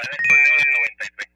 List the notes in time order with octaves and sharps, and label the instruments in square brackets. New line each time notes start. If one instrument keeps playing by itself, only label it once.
[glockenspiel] A#6
D#7
D7